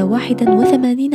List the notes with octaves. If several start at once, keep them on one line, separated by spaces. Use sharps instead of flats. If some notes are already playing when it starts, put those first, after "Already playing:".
Already playing: C#2 C#3 F#3 B3
F#4
F#4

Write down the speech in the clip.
واحدا وثمانين